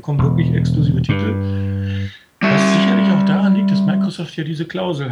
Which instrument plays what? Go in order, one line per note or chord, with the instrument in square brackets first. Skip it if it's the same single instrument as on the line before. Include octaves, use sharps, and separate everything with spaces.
[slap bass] E1
G2
[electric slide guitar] G3 E5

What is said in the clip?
kommen wirklich exklusive Titel. Was sicherlich auch daran liegt, dass Microsoft ja diese Klausel